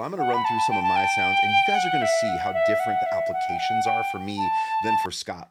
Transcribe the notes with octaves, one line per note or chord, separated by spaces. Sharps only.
F#5
B5
A5
G5
A5
G5
F#5
E5
F#5
E5
F#5
E5
F#5
G5
F#5
G5
A5